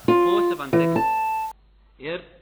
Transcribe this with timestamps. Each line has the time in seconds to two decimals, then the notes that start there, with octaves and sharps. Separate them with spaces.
0.08 F4
0.73 E3
0.96 A5